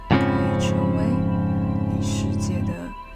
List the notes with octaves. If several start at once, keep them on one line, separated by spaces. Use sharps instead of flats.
F2 G#2 C#3 F3 C4 C#4